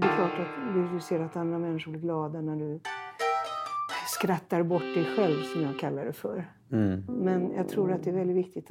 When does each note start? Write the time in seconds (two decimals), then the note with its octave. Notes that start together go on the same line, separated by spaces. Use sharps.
0.02 D3 D#3 F4 G4 A5
2.85 G4 F#5 A5
3.19 A#4 E5 G5
3.44 D#5 E5
3.66 D6
3.89 E5 F#5 B5
4.12 E5 F5
4.72 C4 G4
7.08 G1 B3
7.73 D3 D#3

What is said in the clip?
Det är klart att du, du ser att andra människor blir glada när du skrattar bort dig själv, som jag kallar det för. Mm. Men jag tror att det är väldigt viktigt